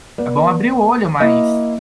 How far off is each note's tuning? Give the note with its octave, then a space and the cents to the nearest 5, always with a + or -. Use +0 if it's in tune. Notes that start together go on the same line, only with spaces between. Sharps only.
B3 -35 B4 -45 D5 +0
A#3 +0 E4 +0 D#5 +0